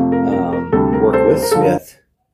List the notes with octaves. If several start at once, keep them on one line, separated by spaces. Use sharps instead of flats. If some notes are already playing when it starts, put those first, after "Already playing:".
Already playing: F2 C3 F3 A3
A#4
A#4
A#4
D2 C3 G3 A4
A#4
A4 C5
C5
A#4
D3 F3 A4
A#4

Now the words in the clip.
um, work with Smith,